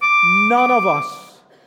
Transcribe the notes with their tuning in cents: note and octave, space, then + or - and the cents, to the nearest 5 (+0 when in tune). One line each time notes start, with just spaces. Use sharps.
D6 +5
D6 +0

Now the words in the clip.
none of us,